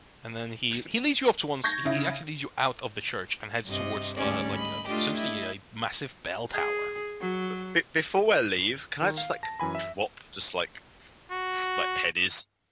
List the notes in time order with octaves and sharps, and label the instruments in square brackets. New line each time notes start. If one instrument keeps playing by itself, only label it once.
[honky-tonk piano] C#6 G6 G#6 A#6
C#3 E4
[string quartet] G2 C3 D#5
D2 G#2 G3 C#4 D5
D#5 B5
A3 D4 F4 G4 D#5
E4 D#5
[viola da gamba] G#4
F#3
[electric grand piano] D#3
F5
A5 A#6
F#2 E3 G#5 B5
E5
[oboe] F#4